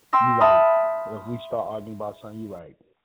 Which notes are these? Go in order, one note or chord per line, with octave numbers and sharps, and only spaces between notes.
G5 C6 E6 A#6
E5 A5 B5 D#6 F6